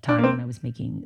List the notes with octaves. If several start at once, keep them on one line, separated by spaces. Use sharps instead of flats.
D4
A#3
C4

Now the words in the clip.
time when I was making